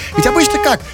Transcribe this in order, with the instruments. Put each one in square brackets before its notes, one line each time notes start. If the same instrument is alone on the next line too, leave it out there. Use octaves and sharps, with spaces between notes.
[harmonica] G#4